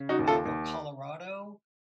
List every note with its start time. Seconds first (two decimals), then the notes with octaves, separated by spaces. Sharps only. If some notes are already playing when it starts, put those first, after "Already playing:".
Already playing: C#3
0.09 D#4 F#4
0.19 D#2
0.28 F4 A4
0.46 D#2